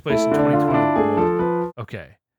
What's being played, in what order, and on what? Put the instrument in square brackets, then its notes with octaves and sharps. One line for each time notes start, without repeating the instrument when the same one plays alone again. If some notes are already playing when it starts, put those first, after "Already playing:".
[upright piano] A3 [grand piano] E4
[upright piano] D3
[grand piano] D4
[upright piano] F4
[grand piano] E4
[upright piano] D4
[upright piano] A3 [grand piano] G#4
[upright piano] F3 [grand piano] A4
[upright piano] F3 [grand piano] B4